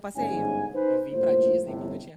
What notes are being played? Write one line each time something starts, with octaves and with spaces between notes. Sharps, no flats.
G1 G#2 C#4 G#5
D#4 B4 C5
G1 A2 A#3 F4 C5
G1 A2 C3